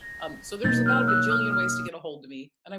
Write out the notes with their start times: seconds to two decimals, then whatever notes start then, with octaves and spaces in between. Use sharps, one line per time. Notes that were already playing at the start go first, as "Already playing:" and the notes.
Already playing: G#6 A#6
0.64 B2 F#3 A#3 D#4 G6 A6
0.86 F6 G6
1.07 E6 F#6
1.30 D#6 F6
1.51 D#6 F6